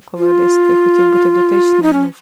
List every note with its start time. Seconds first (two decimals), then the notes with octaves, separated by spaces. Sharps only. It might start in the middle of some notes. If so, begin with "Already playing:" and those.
0.17 F4
1.83 D#4
1.93 C#4